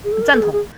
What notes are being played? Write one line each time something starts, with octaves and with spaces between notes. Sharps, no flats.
G#4
A4
A#4
A4
G#4
G#4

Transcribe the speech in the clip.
赞同。